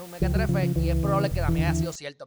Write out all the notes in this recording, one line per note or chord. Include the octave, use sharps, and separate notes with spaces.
C#2 F3
F#3
C#3 F3
F3
C#2 E3
C#3
E1
E3
D#2 D3
E3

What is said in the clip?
un mequetrefe y es probable que también haya sido cierto.